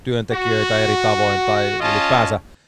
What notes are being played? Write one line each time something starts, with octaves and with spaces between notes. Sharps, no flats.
F#4
C#4 F4 D#5 A5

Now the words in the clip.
työntekijöitä eri tavoin tai ylipäänsä